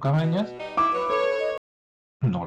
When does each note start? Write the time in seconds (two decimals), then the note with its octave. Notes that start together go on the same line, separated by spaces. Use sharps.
0.22 B2
0.59 G3 D#4
0.77 E4 D6
0.93 F#3 B4 C#5
1.10 A4 C#5
1.39 D#5